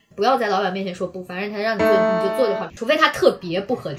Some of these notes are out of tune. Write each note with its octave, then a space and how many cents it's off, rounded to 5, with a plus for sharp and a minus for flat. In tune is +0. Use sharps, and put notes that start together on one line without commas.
A3 +0 D#4 +0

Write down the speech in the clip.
不要在老板面前说不，反正他让你做你就做就好，除非他特别不合理。